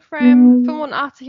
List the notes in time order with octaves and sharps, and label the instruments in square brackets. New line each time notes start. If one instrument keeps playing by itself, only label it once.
[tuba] B3